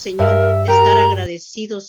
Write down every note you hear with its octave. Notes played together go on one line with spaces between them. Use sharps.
G2 A#4 E5
G4 A#4 A#5 D7